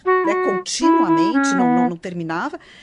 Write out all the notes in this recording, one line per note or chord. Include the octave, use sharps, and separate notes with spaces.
F#4
E4
F#4
E4
E4
C#4
B3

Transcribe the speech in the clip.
né, continuamente, não, não, não terminava,